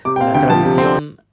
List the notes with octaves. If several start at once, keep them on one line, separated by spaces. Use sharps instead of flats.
C3 D6
G5
C4 F5
D2 G5
F3 A5
C3
C4